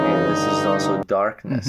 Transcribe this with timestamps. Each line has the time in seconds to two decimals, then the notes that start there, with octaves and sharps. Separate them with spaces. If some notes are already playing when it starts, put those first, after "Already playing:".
Already playing: F2 C#3 E3 D#4
0.29 A1 G2 D3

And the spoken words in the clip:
okay, this is also darkness.